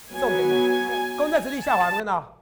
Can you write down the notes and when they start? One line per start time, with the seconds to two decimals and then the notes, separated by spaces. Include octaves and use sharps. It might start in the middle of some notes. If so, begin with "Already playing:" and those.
0.11 F#3 B3 G#5
1.64 A5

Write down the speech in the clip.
重点的。对，公债殖率下滑，有没有看到？